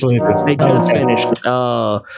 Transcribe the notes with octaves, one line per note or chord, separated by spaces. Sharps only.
G2 D#3 F#3 A#3 D#4
A#2 D#3 F#3 B3 D#4
F3
A#2 F#3 B3 D#4